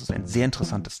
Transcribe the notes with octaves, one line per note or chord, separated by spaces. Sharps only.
F2 F3
E3 F3 A3 B3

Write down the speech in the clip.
es ein sehr interessantes